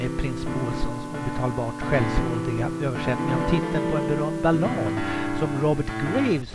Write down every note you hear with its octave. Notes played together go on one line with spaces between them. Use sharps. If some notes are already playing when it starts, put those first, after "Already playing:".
Already playing: C3 E3
B2 D3
B2 D3
B2 D3
A2 C3
C3 E3
B2 D3
B2 D3
C3 E3
D3 F3
E3 G3
E3 G3
F3 A3
E3 G3
C3 E3
A2 C3
A2
A2
G2
A2
A2
G2
A2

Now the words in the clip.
är prins Paulsons obetalbart självsvåldiga översättning av titeln på en berömd ballad som Robert Graves